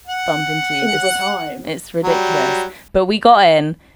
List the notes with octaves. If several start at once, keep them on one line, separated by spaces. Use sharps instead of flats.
F#5
F#3 G3